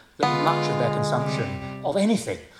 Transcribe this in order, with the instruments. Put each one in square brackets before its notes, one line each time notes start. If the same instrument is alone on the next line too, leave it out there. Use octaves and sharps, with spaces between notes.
[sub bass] D3 [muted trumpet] G#3 [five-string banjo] B3 [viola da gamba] F4
[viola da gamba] C3 G3 G4